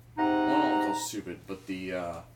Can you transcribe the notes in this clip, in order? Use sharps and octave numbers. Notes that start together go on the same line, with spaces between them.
G#2 C3 D#4 F#5 A#5